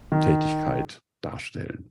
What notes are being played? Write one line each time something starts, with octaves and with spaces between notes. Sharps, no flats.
D#3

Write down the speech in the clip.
Tätigkeit darstellen.